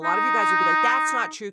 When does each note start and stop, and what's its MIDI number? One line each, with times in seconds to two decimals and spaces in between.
0.04 1.29 63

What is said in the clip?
lot of you guys would be like, that's not true,